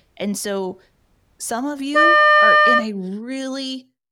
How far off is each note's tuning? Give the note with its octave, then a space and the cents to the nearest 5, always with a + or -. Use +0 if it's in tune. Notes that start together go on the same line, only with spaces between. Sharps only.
D5 +45